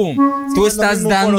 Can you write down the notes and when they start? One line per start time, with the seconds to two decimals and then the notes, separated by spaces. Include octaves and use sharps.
0.16 C#4